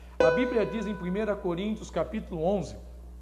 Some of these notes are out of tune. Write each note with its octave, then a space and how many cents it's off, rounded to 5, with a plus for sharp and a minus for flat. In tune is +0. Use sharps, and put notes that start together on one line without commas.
B4 +10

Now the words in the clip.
A Bíblia diz em 1 Coríntios capítulo 11,